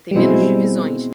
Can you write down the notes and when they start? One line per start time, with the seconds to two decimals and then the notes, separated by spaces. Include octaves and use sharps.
0.11 G3
0.15 B2 F#3 G#3 C4 E4
0.34 F#3
0.42 G3